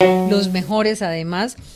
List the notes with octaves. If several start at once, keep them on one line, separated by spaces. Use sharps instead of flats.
F#3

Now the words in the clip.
los mejores además,